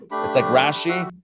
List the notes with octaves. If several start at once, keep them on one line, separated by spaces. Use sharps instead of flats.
A3 D4 G4 B5
F#4 E5